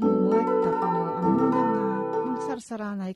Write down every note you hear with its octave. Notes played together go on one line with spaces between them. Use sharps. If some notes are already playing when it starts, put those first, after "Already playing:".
F#3 B3 D4 A4
A4
B4
A4
A4
G4
C3 E3 G3 A4
A4
B4
A4